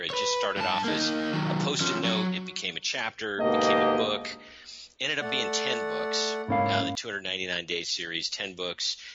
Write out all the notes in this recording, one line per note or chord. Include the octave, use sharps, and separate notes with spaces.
B4 C#5
G2 A5
A#3 D#4
D#3 F#3
F3 C#4
F#3
D2 G#2 B2 A#3 G4 D#5
A3 D5 F#5
G#2 A#3 C#4 E4 F5